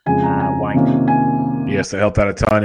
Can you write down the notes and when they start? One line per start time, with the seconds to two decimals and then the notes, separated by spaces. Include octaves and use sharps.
0.06 F2 C#3 G#3 G#5
0.23 A#5
0.40 G#5
0.74 C3 D#3 A#3 C#4 F4
1.08 G#5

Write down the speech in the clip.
uh, Winecoop. Yes, that helped out a ton.